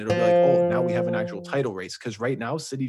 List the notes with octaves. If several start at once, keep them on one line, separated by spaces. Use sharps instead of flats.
F3